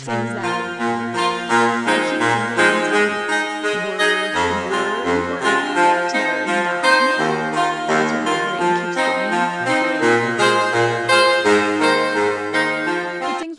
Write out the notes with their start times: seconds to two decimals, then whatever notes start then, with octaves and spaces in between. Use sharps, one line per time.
0.08 A#2
0.43 F3 A#3 F4
0.79 A#2
1.14 F3 A#3 F4
1.50 A#2
1.85 F3 G#3 C4 D#4
2.20 A#2
2.56 F3 G#3 C4 D#4
2.92 G#3
3.27 D#4 G#4 D#5
3.63 G#3
3.98 D#4 G#4 D#5
4.34 F2
4.69 C3 G#3 F4
5.05 F2
5.40 C3 G#3 F4
5.76 F3
6.11 C4 D#4 C5
6.47 F3
6.82 C4 D#4 C5
7.18 D#2
7.53 D#3 A#3 F4
7.89 D#2
8.25 D#3 A#3 F4
8.60 F3
8.95 C4 D#4
9.31 F3
9.66 C4 D#4
10.02 A#2
10.38 G#3 F4 G#4 C5
10.73 A#2
11.08 G#3 F4 G#4 C5
11.44 G#2
11.79 D#3 A#3 D#4 C5
12.15 G#2
12.51 D#3 A#3 D#4 C5
12.86 F3
13.22 C4 F4